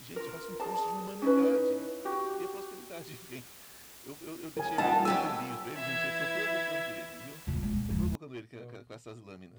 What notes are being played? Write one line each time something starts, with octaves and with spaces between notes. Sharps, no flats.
F4 A#4
G#4 D5 A5
C#4 D#4 E4 B4
F#4 G4
A#4 G#5
G3 D#4 F4 F#5 A5
F#3 G4 G#5 E6
E3 E4 E5 G#6
E2 A#2
G#3
D#1 F2